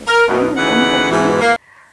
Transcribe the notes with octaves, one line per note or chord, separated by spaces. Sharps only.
A#4
F#2 B2
D2 C#3 E3 D#4 B4 F#5
G#2 B2 E3
A#3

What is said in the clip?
es keinen Unterschied,